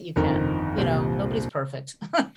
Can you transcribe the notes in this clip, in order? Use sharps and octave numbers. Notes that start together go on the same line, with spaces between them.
G1 F2 D#3 C4 A#4
C2 A#2 G3 C4 C5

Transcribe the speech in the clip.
you can you know nobody's perfect